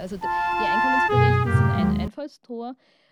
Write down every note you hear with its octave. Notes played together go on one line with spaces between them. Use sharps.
F4 A5
F#2 B2 G#4
F#2 A2 C3 A#3 G4
D#2 F#3 G#3